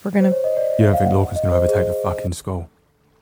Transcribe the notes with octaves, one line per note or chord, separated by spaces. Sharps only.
C5
C#5
D#5
D5
E5
F5
F#5
D#5
C5
G#4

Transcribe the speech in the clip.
We're going to You don't think Lorcan's going to overtake the fucking school?